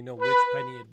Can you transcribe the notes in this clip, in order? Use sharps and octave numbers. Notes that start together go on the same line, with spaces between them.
B4